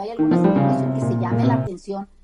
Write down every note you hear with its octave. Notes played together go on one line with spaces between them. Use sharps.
D#3
F3
G3
C#3
C3
C3
A#2
A#2
C3